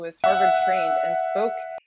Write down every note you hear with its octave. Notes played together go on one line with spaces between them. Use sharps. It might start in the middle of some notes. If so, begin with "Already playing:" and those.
E5 F#5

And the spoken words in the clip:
was Harvard trained and spoke